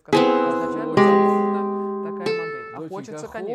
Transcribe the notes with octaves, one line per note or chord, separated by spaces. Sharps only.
B3 C4 E4 G#4
G#3 G4
A4